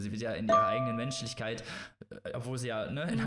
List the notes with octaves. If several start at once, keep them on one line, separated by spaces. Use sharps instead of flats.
E5 D6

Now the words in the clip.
Sie wird ja in ihrer eigenen Menschlichkeit, äh, obwohl sie ja ne, in mhm.